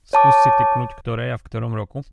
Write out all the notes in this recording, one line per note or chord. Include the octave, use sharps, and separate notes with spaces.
C#5 A5 D6